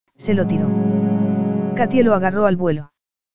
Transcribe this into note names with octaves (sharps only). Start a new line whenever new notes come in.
A2 C#3 F#3 G#3